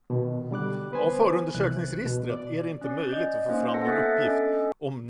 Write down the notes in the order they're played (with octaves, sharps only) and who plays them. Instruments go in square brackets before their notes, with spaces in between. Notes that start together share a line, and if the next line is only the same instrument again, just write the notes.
[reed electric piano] B2 D#3
D3 G3 D6 F#6
B3 B4 C5 G#5
C2 E3 F#6
B2
D5
[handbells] C#4 D5
D#5 G6
A#3 C#4 D#4 F4 C5
B3 A4 F#5 A5 A#6 C#7
A4 E5 D#6 F#6 G6 A6
C#4 D4 A4 D#5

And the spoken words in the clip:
Av förundersökningsregistret är det inte möjligt att få fram någon uppgift om